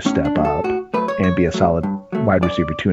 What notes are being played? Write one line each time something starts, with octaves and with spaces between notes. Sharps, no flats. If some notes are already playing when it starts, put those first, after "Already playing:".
A2 C#4
D4
F#3 A3
A4
A2 F#4
F#3 A3 B4
C#5
G2 C#5
F#3 A3
G2
F#3 A3
F#2 D5